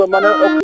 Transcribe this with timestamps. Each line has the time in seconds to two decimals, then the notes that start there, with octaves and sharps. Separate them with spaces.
0.13 F5
0.23 D#4 D#5
0.43 F4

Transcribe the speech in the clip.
wil maar nou ook